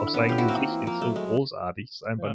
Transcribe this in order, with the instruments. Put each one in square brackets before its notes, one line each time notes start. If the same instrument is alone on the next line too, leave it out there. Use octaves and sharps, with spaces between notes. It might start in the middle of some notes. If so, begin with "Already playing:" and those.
Already playing: [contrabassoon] D3 [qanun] E4
[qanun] B3 C#4
F4 G4
E4 F#4
A#3 C4
[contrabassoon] D#3
E3
[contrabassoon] F3 [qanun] A#3
[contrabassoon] F#3 [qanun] A3
[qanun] G#3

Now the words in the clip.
Auch sein Gesicht ist so großartig, ist einfach Ja.